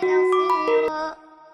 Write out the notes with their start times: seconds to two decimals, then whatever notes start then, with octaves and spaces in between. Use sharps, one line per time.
0.02 F#4
0.32 D6
0.50 B5
0.68 A#4